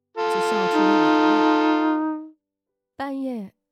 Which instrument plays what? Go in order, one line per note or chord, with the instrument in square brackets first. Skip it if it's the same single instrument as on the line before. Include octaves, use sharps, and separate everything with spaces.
[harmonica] F4 A4
[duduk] D#4